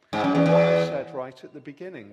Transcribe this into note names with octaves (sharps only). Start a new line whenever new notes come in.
G#2
F#2
E2
E2